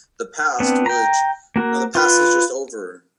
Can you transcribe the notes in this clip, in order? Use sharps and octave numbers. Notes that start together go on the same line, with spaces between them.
B3 C4 D4
G5 A#5
A#3 F#4 A#4
F4 B4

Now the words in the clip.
the past, which, you know, the past is just over